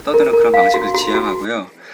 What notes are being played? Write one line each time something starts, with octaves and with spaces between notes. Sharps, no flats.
A#4
A#4
F5
F#4
F#4
F#4